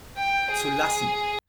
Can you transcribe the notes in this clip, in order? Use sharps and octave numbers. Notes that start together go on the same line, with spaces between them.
G5
G#4